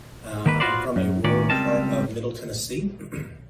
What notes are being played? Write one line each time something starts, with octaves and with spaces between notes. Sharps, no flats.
D#3 A#3 B4
F4 F#4 B4 C5 D5
F#2
D#2 A2 D#3 C#4 D5
C#2 G3 C4 A#4 D#5 A5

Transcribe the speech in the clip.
Uh, I'm from a rural part of Middle Tennessee.